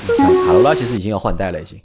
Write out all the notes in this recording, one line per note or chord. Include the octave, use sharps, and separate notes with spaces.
A#4
C#4
F#4